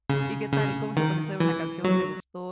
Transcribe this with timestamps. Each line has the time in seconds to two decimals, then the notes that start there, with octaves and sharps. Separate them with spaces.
0.10 C#3
0.53 C#3
0.97 D#3
1.40 E3
1.84 F#3